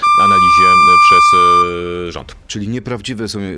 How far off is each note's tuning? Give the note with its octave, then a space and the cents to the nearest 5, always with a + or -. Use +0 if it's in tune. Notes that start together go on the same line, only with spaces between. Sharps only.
D6 +20